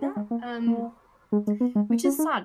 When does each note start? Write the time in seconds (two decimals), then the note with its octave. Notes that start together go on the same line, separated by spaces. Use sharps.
0.02 C#4
0.16 G#3
0.31 A#3
0.67 A#3
1.32 G#3
1.47 G#3
1.61 B3
1.75 G#3
1.90 A#3
2.05 C#4
2.19 D#4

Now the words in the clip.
that. Um, which is sad.